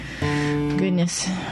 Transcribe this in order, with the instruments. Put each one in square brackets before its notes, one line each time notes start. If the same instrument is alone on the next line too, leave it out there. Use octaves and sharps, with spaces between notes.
[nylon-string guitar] D3